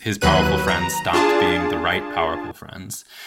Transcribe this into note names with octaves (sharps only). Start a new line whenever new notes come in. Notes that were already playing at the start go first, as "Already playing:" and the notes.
D#2 F#3 B4 F#6 D#7
A#5
D4 F4 G#4 A5